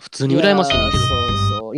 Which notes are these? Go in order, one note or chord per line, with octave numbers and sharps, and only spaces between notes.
E1 E3 D#5
G2 B2
E2 G2
G#1 G2